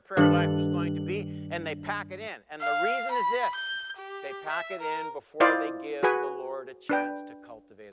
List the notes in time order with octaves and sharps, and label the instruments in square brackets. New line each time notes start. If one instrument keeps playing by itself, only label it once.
[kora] G2 A4 [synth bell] D#3 D4 F#7
[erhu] F5
B5
G6
G4
E5
A#4
[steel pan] E4 F4 C5 D5 D#5 F5
F#4 G#4 B4 G#5
D4 B4 G5